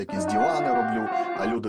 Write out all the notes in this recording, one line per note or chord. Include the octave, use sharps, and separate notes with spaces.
D4
D#4
F#4
F4
F4
F#4
G4
F#4
F4
F4
G4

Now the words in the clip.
якісь дивани роблю, а люди